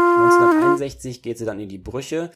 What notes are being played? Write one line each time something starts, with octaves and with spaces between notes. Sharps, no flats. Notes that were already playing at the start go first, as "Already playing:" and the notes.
Already playing: F4
D#4
F4